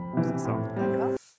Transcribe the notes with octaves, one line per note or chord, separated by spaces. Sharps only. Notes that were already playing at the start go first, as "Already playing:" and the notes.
Already playing: F2 B5
C3 E3
A2
G3 C4